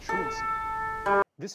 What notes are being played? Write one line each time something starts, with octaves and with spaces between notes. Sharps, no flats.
A4
G3